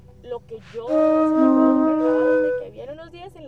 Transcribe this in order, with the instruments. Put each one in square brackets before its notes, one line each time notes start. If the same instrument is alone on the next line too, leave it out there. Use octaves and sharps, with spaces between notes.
[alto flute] D#4 [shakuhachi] D#5
[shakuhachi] C4
B4